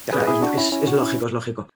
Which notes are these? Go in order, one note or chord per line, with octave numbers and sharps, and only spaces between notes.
G#4 B4
E4 G#4
D4 F#4
C#4 E4
C#4 E4
D4 F#4
C#4 E4